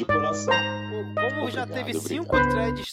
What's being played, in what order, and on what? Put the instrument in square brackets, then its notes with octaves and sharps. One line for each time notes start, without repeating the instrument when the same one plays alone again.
[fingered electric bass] G#2 [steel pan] D5
[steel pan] C5 A#5
D#5
[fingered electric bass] C#2 B3 D4 [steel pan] B4 C5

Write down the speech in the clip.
De coração como obrigado, já teve obrigado. cinco threads